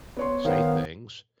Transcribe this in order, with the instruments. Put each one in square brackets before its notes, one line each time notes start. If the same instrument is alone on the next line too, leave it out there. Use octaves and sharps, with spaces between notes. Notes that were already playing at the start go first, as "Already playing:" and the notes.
[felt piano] B3 C#5 C6
[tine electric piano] D#3 B3 [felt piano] A#4 C5 C#5 [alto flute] F5